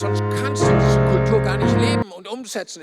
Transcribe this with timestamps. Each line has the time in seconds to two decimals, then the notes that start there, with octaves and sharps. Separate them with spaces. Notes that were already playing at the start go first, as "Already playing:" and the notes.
Already playing: G#2 G#3 F4
0.60 C2 C3 F3 G#3 F4
1.62 G#2 F3 A#3